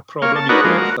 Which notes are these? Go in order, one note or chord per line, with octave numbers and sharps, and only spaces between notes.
A#3 C#5 F5
A5
D4 D#4 F#4 A#4 B4 C#5
F3 G#3 A#3
F#4 A#4